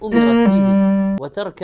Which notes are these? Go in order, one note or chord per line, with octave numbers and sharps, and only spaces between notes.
A#3
G3